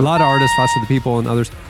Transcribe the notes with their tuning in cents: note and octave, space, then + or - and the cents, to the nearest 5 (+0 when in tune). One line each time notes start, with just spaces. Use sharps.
A#5 +5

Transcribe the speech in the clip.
a lot of artists, Foster the People, and others.